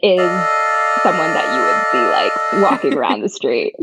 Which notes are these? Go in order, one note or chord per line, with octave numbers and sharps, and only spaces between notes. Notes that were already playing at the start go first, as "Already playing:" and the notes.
A4 D5 D#5 F5